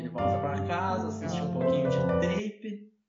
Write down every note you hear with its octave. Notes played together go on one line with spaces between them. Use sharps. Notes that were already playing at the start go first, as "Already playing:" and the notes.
Already playing: E3
G2 D5 F5
G2
A3
F3
C4 C5 E5
B4 D5
F2
B4 D5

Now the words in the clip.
ele volta pra casa, assiste um pouquinho de tape.